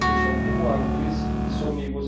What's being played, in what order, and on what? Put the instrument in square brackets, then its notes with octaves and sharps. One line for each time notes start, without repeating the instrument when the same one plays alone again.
[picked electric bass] D2 A2 [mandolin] F#4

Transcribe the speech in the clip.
que son como ángeles y son hijos